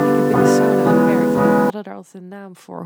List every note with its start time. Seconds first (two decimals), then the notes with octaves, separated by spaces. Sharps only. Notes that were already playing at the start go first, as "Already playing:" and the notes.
Already playing: D3 G3 B3 D4 F4
0.34 D3 G3 B3 D4 F4
0.84 C#3 E3 G#3 B3
1.35 C#3 E3 G#3 B3